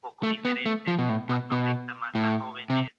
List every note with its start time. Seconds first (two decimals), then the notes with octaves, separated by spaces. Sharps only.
0.23 A3
0.45 B3
0.66 A3
0.87 F3
0.99 B2
1.09 A2
1.29 B2
1.52 B2
2.15 A2
2.70 C3